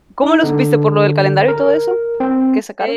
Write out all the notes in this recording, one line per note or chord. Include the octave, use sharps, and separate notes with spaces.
D#4
D3
A#4
C4